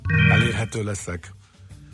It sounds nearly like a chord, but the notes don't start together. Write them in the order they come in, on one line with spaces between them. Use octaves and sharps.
F#2 D#3 A#2 G3